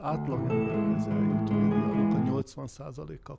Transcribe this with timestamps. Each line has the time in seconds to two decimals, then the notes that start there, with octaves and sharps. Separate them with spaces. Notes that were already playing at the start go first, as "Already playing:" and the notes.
0.09 D2
0.30 C3 E3
0.50 A2 A4
0.70 E3 G#3
0.90 A2
1.11 E3 G#3
1.30 A2
1.51 E3 G#3
1.71 A2 G#4
1.91 E3 G#3
2.12 A2